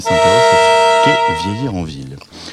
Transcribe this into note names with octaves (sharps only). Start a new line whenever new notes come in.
A#4 E5